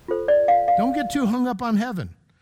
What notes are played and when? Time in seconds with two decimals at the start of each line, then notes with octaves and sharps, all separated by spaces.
0.08 F4 A4 C5
0.28 D5
0.48 F5
0.68 F5